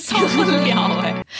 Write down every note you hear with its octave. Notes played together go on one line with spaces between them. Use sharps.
B2 F#3 A3 C#4 D6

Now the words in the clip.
受不了哎、